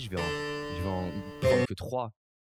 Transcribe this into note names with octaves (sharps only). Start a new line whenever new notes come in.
D3
C3
B2